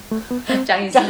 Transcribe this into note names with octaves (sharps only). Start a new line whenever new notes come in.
A3
B3
C4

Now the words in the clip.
张艺兴。